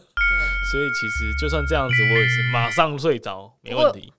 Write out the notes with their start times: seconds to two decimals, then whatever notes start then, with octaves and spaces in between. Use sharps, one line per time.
0.17 F#1 F6 C#7
1.15 C#2
1.89 B2 B6 D7 F#7
2.16 A6 C7 G7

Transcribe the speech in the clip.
对， 所以其实就算这样子，我也是马上睡着，没问题。